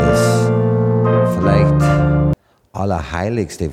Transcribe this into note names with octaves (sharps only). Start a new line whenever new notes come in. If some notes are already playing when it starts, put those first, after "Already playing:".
Already playing: A#2 F3 A3 D5 F5
C5 D#5
D2 D3 F3 C5 D#5
D5 F5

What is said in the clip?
das vielleicht Allerheiligste,